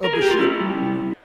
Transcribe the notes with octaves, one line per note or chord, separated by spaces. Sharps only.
A#4
G#4
G4
F4
C#4 E4
G3
C3